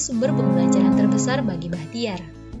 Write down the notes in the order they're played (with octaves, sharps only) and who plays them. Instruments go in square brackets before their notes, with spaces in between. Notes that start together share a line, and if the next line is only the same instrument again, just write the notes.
[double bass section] C#3 G#3 C4